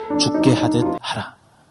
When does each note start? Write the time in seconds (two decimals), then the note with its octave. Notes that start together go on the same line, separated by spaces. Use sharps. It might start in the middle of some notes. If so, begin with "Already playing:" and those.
Already playing: A4
0.10 D4
0.34 D#4
0.57 D#4
0.82 F4